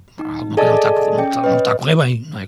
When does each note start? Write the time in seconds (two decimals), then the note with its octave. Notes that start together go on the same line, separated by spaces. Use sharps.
0.19 D#4
0.57 G#4 A4 D5 D#5 G#5 A5
1.19 C#4 G5
1.44 B4 C#5 D#5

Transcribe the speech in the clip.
alguma coisa não está, não, está, não está a correr bem, não é?